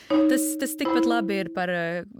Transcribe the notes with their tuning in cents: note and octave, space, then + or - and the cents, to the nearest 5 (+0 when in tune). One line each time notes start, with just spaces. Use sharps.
D#4 +0 C#5 +0
E4 +0 C5 +0 B5 +0